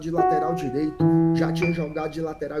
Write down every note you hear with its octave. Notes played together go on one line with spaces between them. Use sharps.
F#4
E3
D7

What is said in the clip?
de lateral direito, já tinha jogado de lateral